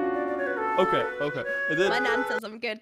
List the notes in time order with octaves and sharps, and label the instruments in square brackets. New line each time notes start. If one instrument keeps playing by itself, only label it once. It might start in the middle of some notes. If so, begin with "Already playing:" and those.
Already playing: [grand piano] C#4 D4 F4 F#4
[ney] D5
D5
C#5
B4
A4
B4
C#5
[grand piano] G#4 [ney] B4
[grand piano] A4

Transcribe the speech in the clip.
Okay, okay. And then, my nan says I'm good.